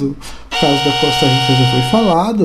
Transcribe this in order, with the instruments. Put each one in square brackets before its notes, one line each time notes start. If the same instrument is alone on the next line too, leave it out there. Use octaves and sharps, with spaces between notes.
[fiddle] A#4 F#5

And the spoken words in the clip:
O, o, caso da Costa Rica já foi falado.